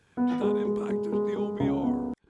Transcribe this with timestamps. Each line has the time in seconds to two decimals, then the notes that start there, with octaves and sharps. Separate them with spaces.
0.17 B3
0.42 G#3
0.65 G#3
0.89 G#3
1.12 G#3
1.36 G#3
1.60 C#2
1.83 B3